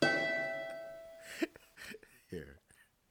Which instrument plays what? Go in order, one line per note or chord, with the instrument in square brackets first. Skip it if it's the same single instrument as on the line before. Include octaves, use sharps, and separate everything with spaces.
[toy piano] C#5 G5 [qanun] E5